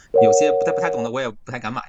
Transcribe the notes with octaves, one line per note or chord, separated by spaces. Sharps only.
A#4 C#5 F#5